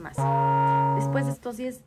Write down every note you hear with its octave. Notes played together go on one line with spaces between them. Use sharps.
C#3 A#4